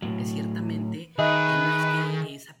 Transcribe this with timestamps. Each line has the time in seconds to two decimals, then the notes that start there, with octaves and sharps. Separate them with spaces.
0.02 A2 F#3
1.19 D#3 G#4 B4 D#5 E5